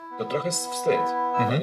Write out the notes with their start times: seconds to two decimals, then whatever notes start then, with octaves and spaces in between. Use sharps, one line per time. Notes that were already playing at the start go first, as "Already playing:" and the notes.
Already playing: E4
0.11 B3
0.52 B3
0.93 E4
1.34 E4 E6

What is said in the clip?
to trochę jest wstyd. No mhm.